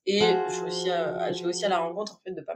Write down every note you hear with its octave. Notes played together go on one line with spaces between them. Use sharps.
F3 F#4 G#4 C5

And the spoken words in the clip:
Et je vais aussi à, je vais aussi à la rencontre en fait de pas